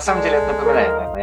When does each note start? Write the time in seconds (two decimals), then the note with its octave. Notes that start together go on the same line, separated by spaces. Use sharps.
0.07 D3 G#3 A4
0.65 D#4 A#4 A#5
0.80 F3 F5